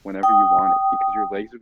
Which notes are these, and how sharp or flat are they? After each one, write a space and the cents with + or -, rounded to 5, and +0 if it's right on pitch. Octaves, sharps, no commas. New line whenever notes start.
G5 -15 D#6 +0